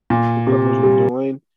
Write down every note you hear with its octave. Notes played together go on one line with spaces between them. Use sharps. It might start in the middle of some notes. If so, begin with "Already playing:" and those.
A#2
C3
G3